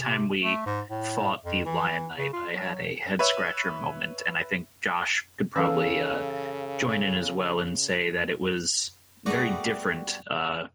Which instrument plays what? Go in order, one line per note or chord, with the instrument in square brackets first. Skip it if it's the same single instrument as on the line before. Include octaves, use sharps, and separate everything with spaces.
[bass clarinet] C3
A3
G#2
A2
F2
E3
C#3
F4
F#3
[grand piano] B4 C#5 E5
[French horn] C#3 [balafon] E3 C#4 B4 [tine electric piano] A4 F5 E6
[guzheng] G3 B3 F#4 [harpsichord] A3 G#4 D5